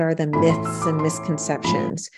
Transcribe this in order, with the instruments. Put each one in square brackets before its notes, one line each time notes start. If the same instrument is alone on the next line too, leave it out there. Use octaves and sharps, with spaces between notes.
[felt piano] A2 E3 A3 B5
C6
E6
D6
C6
A2 F3 G#3 B5